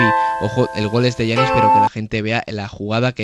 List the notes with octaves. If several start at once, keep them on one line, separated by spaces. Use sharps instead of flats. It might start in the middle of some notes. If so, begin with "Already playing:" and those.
Already playing: E4 C5 A5
A3 C4 A4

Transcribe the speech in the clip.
Y ojo, el gol es de Yanis, pero que la gente vea la jugada que